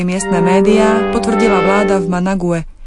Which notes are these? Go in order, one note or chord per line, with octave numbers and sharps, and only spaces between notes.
G3 F5 A#5
G2 B3 G#4
A4